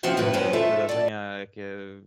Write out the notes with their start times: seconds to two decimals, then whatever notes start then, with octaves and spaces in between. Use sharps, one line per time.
0.03 D#2 F3 C4 F#4 C5 E5
0.17 A2 F3 B4
0.33 F#3 C#4 B4 C5
0.53 A3 F4 A4 E5
0.89 D5 A5